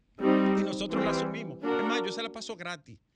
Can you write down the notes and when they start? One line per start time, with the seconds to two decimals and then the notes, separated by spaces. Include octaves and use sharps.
0.21 G3 C4 D#4
0.91 E3 G3 C4
1.61 A#3 D4 F#4 A#4